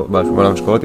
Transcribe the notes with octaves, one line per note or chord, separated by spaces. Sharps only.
G#4
F4
B3
C#4
F3